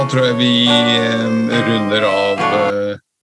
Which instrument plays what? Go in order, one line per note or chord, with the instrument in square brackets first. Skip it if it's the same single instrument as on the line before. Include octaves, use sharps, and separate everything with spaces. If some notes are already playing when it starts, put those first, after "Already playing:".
Already playing: [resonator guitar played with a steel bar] C#3 E3 A3
[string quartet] C#5
[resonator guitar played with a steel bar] A#2 F#3 A3 D4 [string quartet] D5
[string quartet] C#5
C5
[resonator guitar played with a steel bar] D3 G3 C4 [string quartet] D#5
[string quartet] E5
[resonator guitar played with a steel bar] E2 B2 F#3 A3 D4 [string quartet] F5